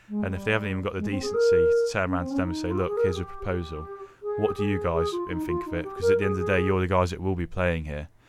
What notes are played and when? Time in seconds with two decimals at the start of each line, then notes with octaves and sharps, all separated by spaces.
0.08 G#3
0.26 G3
0.98 G#3
1.11 C4
1.22 G#4
1.34 A#4
2.06 C#4
2.18 C4
2.30 C#4
2.42 D#4
2.70 F4
2.78 G4
2.87 G#4
2.96 A#4
3.06 G#4
3.14 G4
3.49 G4
4.22 G#4
4.48 G4
4.58 G#4
4.94 G#4
5.11 F4
5.30 D#4
5.47 F4
5.65 D#4
5.83 G4
6.01 A#4
6.19 G#4
6.37 G#4
6.55 G#4